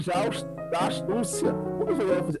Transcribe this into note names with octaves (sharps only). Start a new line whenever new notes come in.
C#3 E3 C4 C5
C#5
D#5
C#3 E3 C4 D#5
C#5
G#4
F#2 D#3 F#3 C#4 A4
F#4
E4
D#3 F#3 C#4 C5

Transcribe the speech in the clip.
já os- a astúcia. Por que eu fazer?